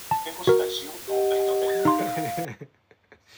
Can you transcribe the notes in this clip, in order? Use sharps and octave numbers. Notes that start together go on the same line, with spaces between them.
A5
F#4 A#4
G4 D#5 F#5
D#4 F5 C6